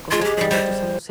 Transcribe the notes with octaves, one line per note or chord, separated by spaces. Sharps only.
G#3 F4
G#3 G4
G3 G#4
G3 C5